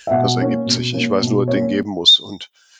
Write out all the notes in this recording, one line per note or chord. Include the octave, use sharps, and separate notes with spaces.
E5
B2 F#5
A#3 C#4
B2
A#3 C#4
B2
A#3 C#4 C#5